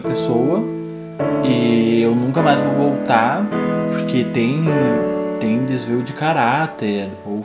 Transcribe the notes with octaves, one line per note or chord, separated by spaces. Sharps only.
E3 A3 E4
D3 A3 C#4 E4
A2 G#3 B3 D4
E3 G#3 B3
F#3 A3 D4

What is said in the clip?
pessoa e eu nunca mais vou voltar porque tem tem desvio de caráter ou